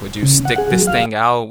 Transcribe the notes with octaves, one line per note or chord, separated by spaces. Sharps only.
C#3
F#5
G#4
F#3
F5